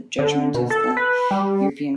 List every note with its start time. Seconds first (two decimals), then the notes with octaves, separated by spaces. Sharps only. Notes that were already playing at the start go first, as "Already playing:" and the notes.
0.19 D3
0.54 B2
0.70 A4
0.97 B4
1.31 G3